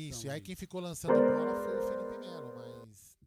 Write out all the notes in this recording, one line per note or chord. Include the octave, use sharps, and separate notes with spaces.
G#3 B3 A#4 C5 D5